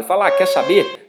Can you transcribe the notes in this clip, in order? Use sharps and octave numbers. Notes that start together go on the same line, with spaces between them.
C#5
C5